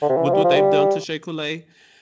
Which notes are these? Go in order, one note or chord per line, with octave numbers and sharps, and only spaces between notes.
D3
C3
E3
F3
G3
F3
G3